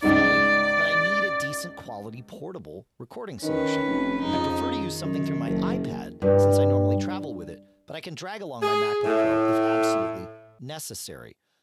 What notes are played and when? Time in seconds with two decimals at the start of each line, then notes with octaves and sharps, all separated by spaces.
0.02 C#2 G#2 D#4 D5
3.42 D#3 C#4 B4
3.87 F1
4.24 F2 C#3 D#4
4.70 D#3
5.01 F#2
5.46 F#1
6.22 G2
8.62 G#4
9.04 A2